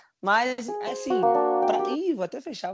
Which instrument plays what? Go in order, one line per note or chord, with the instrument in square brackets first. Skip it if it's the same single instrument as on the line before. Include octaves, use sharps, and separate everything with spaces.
[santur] G#4
C5
F#4
A#3
D4
G5
G4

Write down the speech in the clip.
Mas, assim, pra... Ih, vou até fechar.